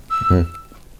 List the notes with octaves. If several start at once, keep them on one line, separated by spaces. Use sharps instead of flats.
E6